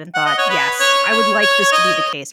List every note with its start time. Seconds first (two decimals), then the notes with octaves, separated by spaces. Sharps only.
0.14 F#5
0.26 D#5
0.38 C#5
0.50 B4
0.80 C#5
1.11 C#5
1.42 C#5
1.61 C#5
1.72 D#5